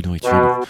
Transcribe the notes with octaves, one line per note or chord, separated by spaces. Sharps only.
B2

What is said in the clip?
nourriture. Donc